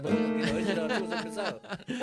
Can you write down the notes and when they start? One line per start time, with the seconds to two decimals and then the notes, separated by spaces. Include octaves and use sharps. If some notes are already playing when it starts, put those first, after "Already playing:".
0.07 A3 A#3 D#4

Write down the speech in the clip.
¿no? Porque, a veces los archivos empezado.